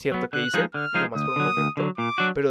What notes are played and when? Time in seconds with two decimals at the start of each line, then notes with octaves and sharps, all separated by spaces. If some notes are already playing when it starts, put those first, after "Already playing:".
0.12 F#3 B3
0.33 D3 F#6
0.54 F3 G#3 D#4 G#4
0.74 D3 F6
0.94 F3 G#3 D#4 G#4
1.15 D2 D#6
1.36 D3 F#3
1.57 D2
1.77 D3 F#3
1.98 A#2 D6
2.18 F#3 D4 F#4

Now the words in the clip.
cierto que hice, nomás por un momento. Pero